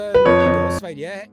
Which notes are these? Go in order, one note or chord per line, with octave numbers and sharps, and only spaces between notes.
B4
F2 C#5
F2